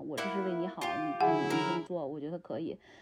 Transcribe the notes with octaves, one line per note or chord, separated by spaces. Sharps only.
A#3 E4 F#5
F4 G4
D3 F#3 E4 G#4 F#5
A#4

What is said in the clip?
我这是为你好，你你你这么做，我觉得可以。